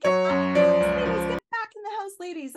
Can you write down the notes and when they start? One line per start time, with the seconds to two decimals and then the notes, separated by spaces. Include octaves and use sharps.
0.05 F#3 C#5
0.30 F#2
0.55 F3 D5
0.81 C#2
1.06 F3